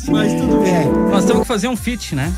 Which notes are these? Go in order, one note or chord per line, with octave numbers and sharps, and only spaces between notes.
E3 B3 D4
G3 D4 A4
F#3 A3 E4 B4
G3 B3 F#4 A4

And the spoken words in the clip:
Mas tudo bem. É. Nós temos que fazer um feat, né?